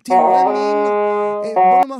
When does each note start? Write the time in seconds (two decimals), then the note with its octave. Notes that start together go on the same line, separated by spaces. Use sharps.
0.10 F#3
0.19 D#3
0.27 F#3
0.47 G#3
1.56 F#3